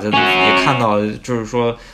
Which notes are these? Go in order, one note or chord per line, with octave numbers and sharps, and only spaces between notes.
C#4 F#4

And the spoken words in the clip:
咱也看到，就是说。